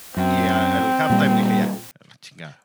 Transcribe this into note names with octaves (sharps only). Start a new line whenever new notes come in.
F#2 C4
A#2 G3